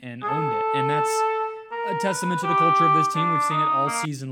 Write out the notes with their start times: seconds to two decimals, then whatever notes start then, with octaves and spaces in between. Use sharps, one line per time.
0.23 G#4
0.29 A4
1.72 A#4
2.07 B4
2.43 G4
3.14 D4
3.50 D#4
3.87 A#3